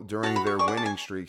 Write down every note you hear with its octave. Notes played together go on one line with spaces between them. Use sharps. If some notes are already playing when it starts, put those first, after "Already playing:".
F#4 C#5 A5
B5
C#6
G#4 D5 C#6
F#5
A5
G#5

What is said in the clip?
during their winning streak.